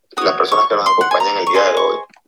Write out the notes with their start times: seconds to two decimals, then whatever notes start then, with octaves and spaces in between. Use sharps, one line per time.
0.17 F#4 C#5 D#6
0.52 C#6
0.86 C6
1.01 F#5
1.11 G#5
1.20 A#5
1.47 C#6
1.54 G#4 C5 D#5 C6
1.77 C#6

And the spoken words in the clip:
las personas que nos acompañan el día de hoy